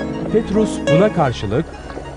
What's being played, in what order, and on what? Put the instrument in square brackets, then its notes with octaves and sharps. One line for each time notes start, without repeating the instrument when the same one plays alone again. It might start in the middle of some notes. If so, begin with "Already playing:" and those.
Already playing: [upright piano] E3 A3 C4 D#4
E3
A3 C4 D#4
[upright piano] E3 [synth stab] C#5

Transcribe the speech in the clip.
Petrus buna karşılık